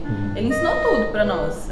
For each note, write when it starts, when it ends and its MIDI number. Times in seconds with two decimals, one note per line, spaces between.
0.03 0.41 62
0.50 1.11 75
1.23 1.54 71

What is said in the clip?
Uhum. Ele ensinou tudo pra nós.